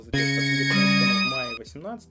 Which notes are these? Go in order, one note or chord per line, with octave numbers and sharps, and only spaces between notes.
C#3 G#6 A#6 C#7
G3 D#6